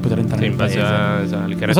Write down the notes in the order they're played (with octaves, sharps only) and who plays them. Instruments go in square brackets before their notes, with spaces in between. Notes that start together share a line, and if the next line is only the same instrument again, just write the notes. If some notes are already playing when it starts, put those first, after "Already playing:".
Already playing: [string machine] F2 C3 F3 A3 D4
D4
A2 F3 A3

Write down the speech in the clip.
poter entrare Sì, nel in base paese. a- esatto, alle so se di-